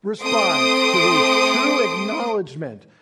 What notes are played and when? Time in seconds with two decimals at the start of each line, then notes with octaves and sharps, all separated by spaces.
0.23 A3 C4 C6 D#6 D7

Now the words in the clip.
response to the true acknowledgement